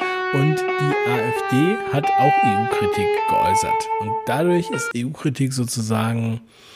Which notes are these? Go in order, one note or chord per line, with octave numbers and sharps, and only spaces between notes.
F#4
F#4
G#4
A4
G4
G4
G#4
G#4
A4
A#4